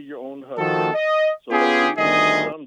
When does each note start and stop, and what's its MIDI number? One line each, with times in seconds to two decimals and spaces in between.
0.58 0.89 51
0.58 0.89 53
0.58 0.89 66
0.58 0.89 69
0.95 1.31 75
1.51 1.89 59
1.51 1.89 61
1.51 1.89 65
1.51 1.89 67
1.51 1.89 68
1.98 2.48 31
1.98 2.48 38
1.98 2.48 51
1.98 2.48 68
1.98 2.48 75